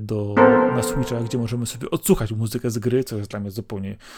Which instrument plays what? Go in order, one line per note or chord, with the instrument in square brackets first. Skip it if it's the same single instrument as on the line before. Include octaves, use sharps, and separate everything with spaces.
[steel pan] B3 C4 A4 A#4 C5